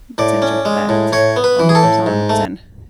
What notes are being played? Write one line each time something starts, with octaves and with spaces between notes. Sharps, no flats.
A2 D5
C#4
G#3
A2
A2 C#5
B3
B4
E3
G#4
A4
A2
G#2
A3